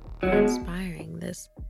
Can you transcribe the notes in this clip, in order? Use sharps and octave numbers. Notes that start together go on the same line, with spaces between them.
F#3
B2 G#3